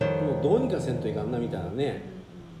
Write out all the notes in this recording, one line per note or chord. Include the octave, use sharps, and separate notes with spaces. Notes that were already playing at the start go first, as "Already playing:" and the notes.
F2 D#3 G3 C5 C#5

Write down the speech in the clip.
うもうどうにかせんといかんなみたいなね、